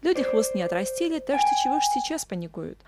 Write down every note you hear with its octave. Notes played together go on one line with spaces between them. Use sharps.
C5 D5
G5 G#5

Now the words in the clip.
Люди хвост не отрастили, так что чего ж сейчас паникуют?